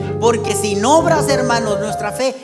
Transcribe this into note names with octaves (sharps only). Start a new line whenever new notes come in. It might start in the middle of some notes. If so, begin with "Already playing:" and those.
Already playing: G2 D3 F3 G#3 G4
G#4
G#4
G4
G#4
D#2 D3 G3 C5
G#4
D5
C5
C5
D5
F5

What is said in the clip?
porque sin obras, hermanos, nuestra fe